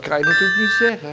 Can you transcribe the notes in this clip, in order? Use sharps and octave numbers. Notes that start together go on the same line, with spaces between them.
D6 G6 A6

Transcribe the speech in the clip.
kan je natuurlijk niet zeggen.